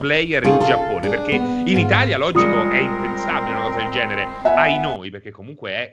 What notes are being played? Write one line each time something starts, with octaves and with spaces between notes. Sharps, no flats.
C#3 C#4 D#4 F4 G#4 A4
F4 A4 F5
D4 G#4
B3
G#2 F4
G3 G#3 C4 F4 A#4 D#6 C#7
B3 E5 F#5 G#5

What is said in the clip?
cosplayer in Giappone? Perché in Italia, logico, è impensabile una cosa del genere, ai noi, perché comunque è